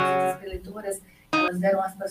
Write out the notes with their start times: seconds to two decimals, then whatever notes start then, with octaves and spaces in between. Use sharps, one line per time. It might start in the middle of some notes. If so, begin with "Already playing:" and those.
Already playing: C#3 F#3 C#4 F#4
1.33 D#4